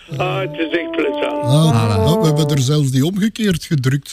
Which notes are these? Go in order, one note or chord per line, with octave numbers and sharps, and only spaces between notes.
E3
D4
E4
D4
A#3
A3
D3